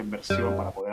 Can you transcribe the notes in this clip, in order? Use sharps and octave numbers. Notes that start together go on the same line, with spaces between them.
F#2 G3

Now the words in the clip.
inversión para poder